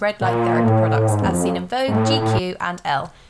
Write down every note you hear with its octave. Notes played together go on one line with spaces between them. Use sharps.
A#2
A2
G#2
E2
F2
G#2
A2
A2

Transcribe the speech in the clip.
red light therapy products, as seen in Vogue, GQ, and Elle.